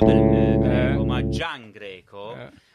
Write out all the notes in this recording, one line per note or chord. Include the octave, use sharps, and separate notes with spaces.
C#2 A2